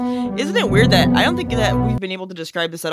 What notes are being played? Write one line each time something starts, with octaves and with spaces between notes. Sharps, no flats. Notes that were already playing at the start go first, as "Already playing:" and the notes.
Already playing: B3
G3
G1 F2 C3 B3
B1 B2 B3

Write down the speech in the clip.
Isn't it weird that I don't think that we've been able to describe this at